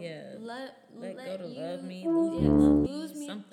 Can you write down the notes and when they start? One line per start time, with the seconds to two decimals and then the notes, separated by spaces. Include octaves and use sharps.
2.04 E4
2.40 D2